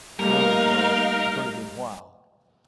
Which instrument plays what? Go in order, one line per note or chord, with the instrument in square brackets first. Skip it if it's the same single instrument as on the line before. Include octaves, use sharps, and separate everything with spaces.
[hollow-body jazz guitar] G3 A3 [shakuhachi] A#3 [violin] D#4 F5 [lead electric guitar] A#4